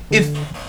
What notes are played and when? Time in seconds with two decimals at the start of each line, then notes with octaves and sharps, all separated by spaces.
0.11 D3